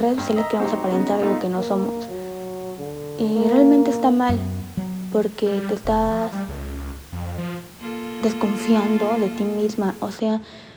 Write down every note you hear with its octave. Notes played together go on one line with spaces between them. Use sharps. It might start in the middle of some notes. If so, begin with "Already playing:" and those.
G2
D#5 E5 A#5
F#3 C4 D#4 F#4 G4
C#3 B3 C#4 D#4 F#4
A3 B3 D#4 F4
A#3
F#3
D3
A#3
F#2
F#3
G3
E1
F3
G3
C#2
F2
F3
A#3 F4 A4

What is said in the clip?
redes sociales queremos aparentar algo que no somos. Y realmente está mal, porque te estás desconfiando de ti misma, o sea,